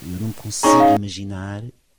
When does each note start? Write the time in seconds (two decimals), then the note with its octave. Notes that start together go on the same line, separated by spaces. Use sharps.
0.63 C#4 D#4 G#4 A#5 C#6
0.80 F5